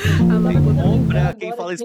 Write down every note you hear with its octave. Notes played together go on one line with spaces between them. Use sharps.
F#2 D#3
F3 A#3
G1 F2 D3 A#3
E1 C3 E3 A3
D2